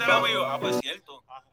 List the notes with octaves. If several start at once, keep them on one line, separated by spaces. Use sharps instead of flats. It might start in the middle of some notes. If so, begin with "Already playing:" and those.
Already playing: C3 E3 B3
C#5
B2 F#3 B3 D4